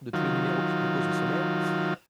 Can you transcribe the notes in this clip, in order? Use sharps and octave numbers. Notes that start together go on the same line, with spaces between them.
D#3 F#3 F4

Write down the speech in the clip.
de tous les numéros qui composent le sommaire.